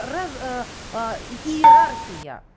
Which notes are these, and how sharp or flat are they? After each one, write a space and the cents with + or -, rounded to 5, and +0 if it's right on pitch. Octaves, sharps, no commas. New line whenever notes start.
A#5 -45